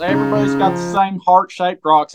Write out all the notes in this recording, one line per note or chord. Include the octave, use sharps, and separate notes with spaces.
C#3 D#4
C#3
F3